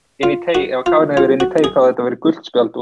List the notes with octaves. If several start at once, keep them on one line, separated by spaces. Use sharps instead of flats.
F4
F#4
F4
F4
F#4
G#4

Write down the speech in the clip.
inn í teig, ef Cavani hefði verið inn í teig þá hefði þetta verið guldspjald